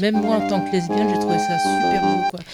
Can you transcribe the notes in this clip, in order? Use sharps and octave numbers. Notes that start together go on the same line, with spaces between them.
G2 G5
F5
D#5
F5
G5
G#2 G#5
G5
G2
F2
G2